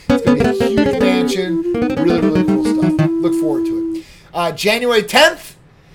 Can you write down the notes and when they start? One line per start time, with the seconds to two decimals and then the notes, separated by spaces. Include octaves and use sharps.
0.10 B3 C#4
0.12 B4
0.20 A#4
0.27 B3 C#4 A4
0.36 G#4
0.40 A#3
0.44 A3 B3 G4
0.60 A#3 C4
0.78 D4
0.84 C#4 G#4
0.93 C4 A4
1.01 B3 C#4
1.12 A4
1.29 G4
1.46 E4
1.63 F4
1.74 A#3 E4
1.80 B3 D#4
1.90 C4
1.97 B3 C#4 D#4
2.10 A3 B3
2.18 A#3
2.21 G3 A3 D#4
2.35 F#3 G#3
2.48 G3 A3
2.65 G#3 A#3
2.82 E3 F#3
2.99 D#3 F3 E4